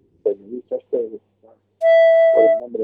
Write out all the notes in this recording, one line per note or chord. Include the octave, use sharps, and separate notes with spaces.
E5